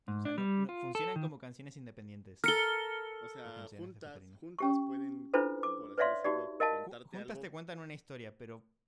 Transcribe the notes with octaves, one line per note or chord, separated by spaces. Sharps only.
G#2
D4
G3
F4
A4
D#3
A4 A#4 F6 C#7 G7
C#4 G4 C#6
D4 E4 F4 A4 B4 C5
D6
B4 C#5 D5 E5 F5 C6
D#4 F#4 G4 D5
A#4 D#5 F5 A5